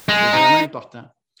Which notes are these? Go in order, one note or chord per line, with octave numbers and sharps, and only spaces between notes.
G#3
D#4